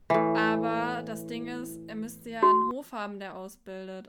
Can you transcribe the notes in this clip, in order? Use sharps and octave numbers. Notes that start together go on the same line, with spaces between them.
A2 E3
F#4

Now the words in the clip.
aber das Ding ist, er müsste ja einen Hof haben, der ausbildet.